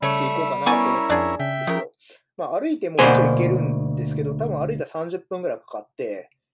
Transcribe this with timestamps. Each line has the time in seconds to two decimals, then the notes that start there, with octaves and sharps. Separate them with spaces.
0.02 C#3 G3 A3 C#5 E5
0.66 B3 C#4 E4 A#4 D5 G#5 C#6
1.10 F2 D4 G#4
1.40 C#3 E5 G5
1.67 C#3 F3 A#4
2.99 D2 B2 A#3 C5 G#5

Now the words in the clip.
て行こうかなって思ったんですよ。まあ歩いても一応行けるんですけど、多分歩いたら30分くらいかかって、